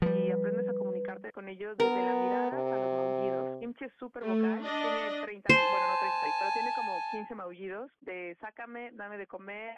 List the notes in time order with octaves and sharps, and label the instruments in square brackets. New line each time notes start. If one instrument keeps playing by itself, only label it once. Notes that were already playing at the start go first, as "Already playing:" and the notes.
[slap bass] F3 G3 [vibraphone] B4
[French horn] B3 [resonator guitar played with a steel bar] A#4
[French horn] C3
[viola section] A3
D4 D#5
[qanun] C5 [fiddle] G#5 A5